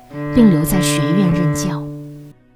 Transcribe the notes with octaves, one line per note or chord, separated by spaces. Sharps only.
D3
D3
D3